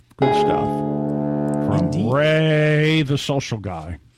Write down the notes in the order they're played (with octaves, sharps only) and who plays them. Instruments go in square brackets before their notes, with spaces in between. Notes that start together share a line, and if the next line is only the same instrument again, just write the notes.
[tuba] D2 [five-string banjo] G#4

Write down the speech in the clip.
good stuff from Indeed. Ray, the social guy.